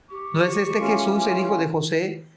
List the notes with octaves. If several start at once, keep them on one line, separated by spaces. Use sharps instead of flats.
G4 C#6
E3 C#4 F4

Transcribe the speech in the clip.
¿No es este Jesús el hijo de José,